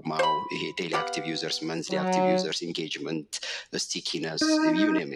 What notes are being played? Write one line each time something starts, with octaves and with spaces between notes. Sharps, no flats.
C5 B5
B3 G4 F5 F#5
F#3
D#4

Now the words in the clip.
MAU ይሄ daily active users monthly active users engagement stickiness you name